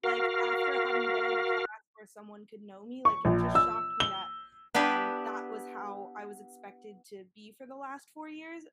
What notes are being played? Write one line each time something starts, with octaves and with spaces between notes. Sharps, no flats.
F#4 A#4 F5
C#6
A#1
E6
G7
B3 D4 E4 G4 B4